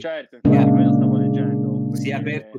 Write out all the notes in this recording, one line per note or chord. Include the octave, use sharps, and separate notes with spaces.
A#2 C#3 G#3 A#3 D4